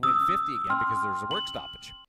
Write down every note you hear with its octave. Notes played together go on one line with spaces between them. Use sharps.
D#6 E6
G5 C6 F6
F#7